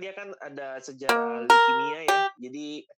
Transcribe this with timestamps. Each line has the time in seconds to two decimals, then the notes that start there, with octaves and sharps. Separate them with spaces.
1.09 A#3
1.50 A#4
2.08 G4